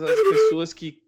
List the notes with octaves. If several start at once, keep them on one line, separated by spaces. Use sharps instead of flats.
B4
A4
G4
A4